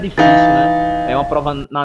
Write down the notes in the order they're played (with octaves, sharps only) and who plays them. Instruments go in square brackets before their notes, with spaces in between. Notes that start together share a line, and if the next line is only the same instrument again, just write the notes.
[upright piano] E3 D#4 [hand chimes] F5 A6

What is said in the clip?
difícil, né? É uma prova na,